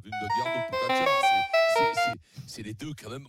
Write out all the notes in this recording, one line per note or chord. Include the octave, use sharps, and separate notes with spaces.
F#5
A#5
E4
C5
C4
C#5
G5
E5
A#4
F5